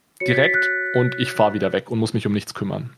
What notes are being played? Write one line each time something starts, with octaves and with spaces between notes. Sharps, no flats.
F#4 C#5 C#7
B6
A6
B6
F#6